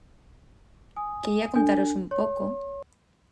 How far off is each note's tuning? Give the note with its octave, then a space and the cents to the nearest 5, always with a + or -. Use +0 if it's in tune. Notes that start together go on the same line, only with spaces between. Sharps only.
G#5 +0 D#6 +0
D4 +0 A4 +30 G#5 +0
C#5 +10 C6 +45